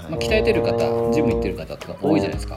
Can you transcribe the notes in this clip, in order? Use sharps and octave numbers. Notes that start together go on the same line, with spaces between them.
A#2
G2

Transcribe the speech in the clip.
まあ、鍛えてる方ジム行ってる方とか多いじゃないですか。